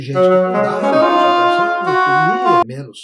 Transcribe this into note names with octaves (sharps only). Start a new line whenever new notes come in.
F#3
F#3
G#3
C#4
D#4
F4
F#4
F4